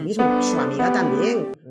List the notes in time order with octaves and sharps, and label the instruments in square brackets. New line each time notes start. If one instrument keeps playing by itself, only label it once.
[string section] G3 D4 A4 C5 [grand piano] B3
[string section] A3 C4 G4 D5 [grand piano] B3